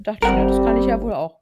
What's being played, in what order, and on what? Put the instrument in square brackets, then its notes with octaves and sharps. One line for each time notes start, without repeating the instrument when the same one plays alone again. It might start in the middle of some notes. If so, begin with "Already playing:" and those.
[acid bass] G1 [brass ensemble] G3 C4 [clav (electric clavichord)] A#4 F#5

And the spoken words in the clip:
Dachte ich, na, das kann ich ja wohl auch.